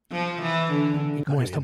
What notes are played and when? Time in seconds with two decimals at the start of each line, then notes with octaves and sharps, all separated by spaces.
0.12 F3
0.42 E3
0.72 D3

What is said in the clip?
Y con Muy esto bien.